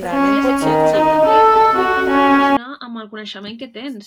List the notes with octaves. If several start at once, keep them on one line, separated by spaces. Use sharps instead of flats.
C#4
D#3
D#4
A4
F#4
C#4